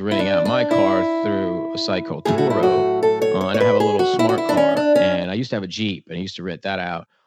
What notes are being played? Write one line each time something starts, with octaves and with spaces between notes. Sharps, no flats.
E4
D4
D4
E4
A2 F#3 A3 G#4
F#4
E4
F#4
A4
C#5
C#5
C#5
B4
G#4
F#4
E4
F#4
E4
D4
C#4
D4
C#4